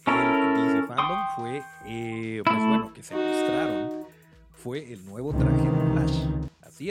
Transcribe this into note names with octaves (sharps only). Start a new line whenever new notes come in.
C#4 E4 A4 A#4 C#5
G5 C6 C#6 D#6
A3 E4
D#4 F#4
C#2 C3 D#3 E3